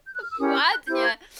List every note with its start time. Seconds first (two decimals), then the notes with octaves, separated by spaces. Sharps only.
0.06 G6
0.14 F#6
0.22 F6
0.30 E6
0.38 C#4 E4 G4 A#4 D#6
0.54 F6
0.71 F#6
0.87 E4 G4 C5 G6
1.03 G#6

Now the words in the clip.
dokładnie.